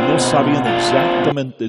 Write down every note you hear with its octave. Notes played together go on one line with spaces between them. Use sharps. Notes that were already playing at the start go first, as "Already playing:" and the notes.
Already playing: C4 D4 F4
B2
B2
A3 D4 F4
C4
B2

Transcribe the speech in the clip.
no sabían exactamente